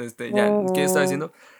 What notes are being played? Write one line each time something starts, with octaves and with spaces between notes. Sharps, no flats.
G#3
F#3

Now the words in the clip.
Este, ya, ¿qué estaba diciendo?